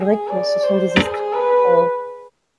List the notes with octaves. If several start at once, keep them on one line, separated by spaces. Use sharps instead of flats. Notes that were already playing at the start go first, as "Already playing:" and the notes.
Already playing: G#4
D5
C5
G#4
B4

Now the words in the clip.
vrai que ce sont des histoires